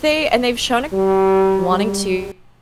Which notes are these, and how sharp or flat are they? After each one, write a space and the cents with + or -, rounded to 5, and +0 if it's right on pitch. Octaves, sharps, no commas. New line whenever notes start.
G3 -35
G3 +20